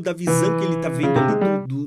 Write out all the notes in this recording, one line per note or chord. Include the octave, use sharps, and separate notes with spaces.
E3
C#3
C3
G#3
G3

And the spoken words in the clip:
da visão que ele está vendo ali do, do,